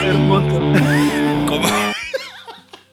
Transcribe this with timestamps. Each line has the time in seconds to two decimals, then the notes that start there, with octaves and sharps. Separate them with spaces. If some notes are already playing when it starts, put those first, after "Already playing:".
Already playing: D2
0.12 D3
0.36 D2
0.60 D3
0.81 C4
0.85 D2 D4
1.10 D3
1.34 A#1
1.59 G#2